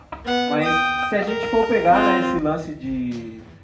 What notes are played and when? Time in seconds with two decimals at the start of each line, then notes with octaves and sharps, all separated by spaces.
0.24 B3 F#5
0.63 G5 D#6
1.27 A#4
1.91 C4 F4